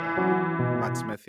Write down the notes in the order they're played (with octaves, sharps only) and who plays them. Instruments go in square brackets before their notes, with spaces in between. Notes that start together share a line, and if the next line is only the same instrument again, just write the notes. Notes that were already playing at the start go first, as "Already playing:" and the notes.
Already playing: [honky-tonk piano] E3
[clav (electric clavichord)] F#3 C#4
B2